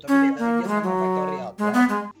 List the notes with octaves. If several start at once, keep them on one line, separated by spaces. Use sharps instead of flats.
C#4
A#3
F#3
G#3
F#3
G#3
B3
G#3